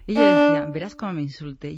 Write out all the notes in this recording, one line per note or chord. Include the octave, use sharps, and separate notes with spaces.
D4